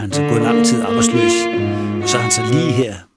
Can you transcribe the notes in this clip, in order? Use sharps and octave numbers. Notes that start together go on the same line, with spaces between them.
D3
A#3
A#3
F4
G#2
F#4
B2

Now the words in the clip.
han så gået lang tid arbejdsløs, og så har han så lige her